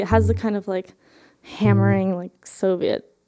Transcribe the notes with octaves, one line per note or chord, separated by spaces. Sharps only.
F#2
B2
A2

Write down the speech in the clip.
It has the kind of like hammering like Soviet